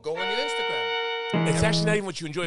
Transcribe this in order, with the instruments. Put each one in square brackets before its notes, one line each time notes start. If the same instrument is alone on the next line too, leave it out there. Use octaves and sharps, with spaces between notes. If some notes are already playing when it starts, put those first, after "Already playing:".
[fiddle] A#4 F#5
[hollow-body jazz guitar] E3 G#3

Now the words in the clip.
Go on your Instagram. It's actually not even what you enjoy.